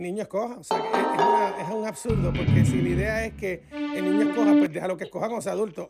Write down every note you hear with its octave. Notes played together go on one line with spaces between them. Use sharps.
A4
G3 C4 D#4
G#4 F5 A#5
F#1
D2 B2
G#2 C#3 F#3 A3
D3 D#3 B3 C4
C#2 C#3
D4